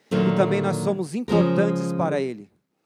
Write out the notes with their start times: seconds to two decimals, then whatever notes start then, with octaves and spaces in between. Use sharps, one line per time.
0.11 A#2 D3 D#3 F#3 A3
1.28 C#3 F3 G#3 A#4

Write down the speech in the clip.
que também nós somos importantes para Ele.